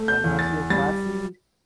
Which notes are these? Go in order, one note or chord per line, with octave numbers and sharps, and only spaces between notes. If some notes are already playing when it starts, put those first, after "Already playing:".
Already playing: A3
G6
E2
A6
G3 A6